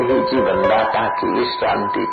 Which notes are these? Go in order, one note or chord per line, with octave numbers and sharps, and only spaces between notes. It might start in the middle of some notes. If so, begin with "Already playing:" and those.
C5
C5
C5
C#5